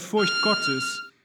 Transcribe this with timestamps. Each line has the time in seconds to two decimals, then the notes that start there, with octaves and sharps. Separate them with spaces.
0.19 F6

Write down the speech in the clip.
Furcht Gottes,